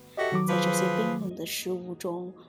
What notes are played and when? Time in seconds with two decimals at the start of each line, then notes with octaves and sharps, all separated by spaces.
0.17 F#4 G4 A4 D#5 E5
0.32 D#3 F#3 D6
0.49 F3 G#4 B4